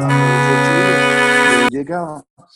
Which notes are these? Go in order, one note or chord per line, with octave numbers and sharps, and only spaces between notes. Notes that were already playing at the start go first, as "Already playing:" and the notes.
Already playing: C#3
B3